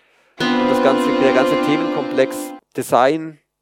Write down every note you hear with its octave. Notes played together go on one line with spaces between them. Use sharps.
B3 C4 D4 F4 B4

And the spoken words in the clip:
Und das ganze, der ganze Themenkomplex Design